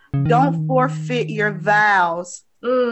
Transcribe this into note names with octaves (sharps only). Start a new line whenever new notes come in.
C#3
D#3
E3
D#3